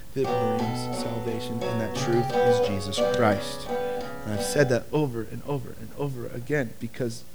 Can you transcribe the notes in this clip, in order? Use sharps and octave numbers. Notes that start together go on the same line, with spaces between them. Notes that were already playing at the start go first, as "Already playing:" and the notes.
F#3 B3 G4
B2 A4
F#3 B3
B2
F#3 B3
C#3 G4
G4
G3 B3 G4
B4
C#3 C#5
G3 B3 D5
C#3
G3 B3
C#3
G3 B3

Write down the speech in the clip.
that brings salvation, and that truth is Jesus Christ. And I've said that over and over and over again because